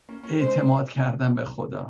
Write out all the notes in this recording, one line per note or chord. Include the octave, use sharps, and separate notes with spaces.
A#3 C#4
A#3 C#4
G#3 C4 C5